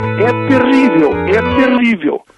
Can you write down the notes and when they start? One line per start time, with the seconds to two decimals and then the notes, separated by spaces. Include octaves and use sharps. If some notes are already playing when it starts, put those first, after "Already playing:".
Already playing: A2 A4 B4
0.22 E3
0.52 E3
0.82 D4
1.01 B4
1.12 F2 G#4 A#4
1.28 C5
1.31 A4 B4
1.42 B3 D5
1.51 B4 C#5